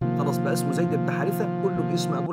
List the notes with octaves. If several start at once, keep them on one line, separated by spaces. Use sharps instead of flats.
C3 D#3 F3 A#3
C3 D#3 A#3
C3 D#3 A#3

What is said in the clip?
خلاص بقى اسمه زيد بن حارثة قول له باسم ابوه